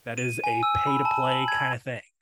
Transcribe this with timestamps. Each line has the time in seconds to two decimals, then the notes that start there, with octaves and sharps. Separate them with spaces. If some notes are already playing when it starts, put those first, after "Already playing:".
0.18 D#7
0.44 G#5
0.63 E6
0.87 B5
1.05 A5
1.32 F#7
1.48 G#6